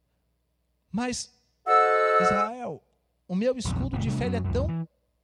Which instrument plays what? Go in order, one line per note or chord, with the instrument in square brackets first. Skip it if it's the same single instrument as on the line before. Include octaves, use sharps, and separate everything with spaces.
[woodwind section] F#4 A4 C5 D#5 F#5 E6
[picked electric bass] B1 F2
F#1 A#2
C3 G3 A3 D4
F#2 F#3
C#2 F#2
E3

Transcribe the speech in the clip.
mas, Israel, o meu escudo de fé é tão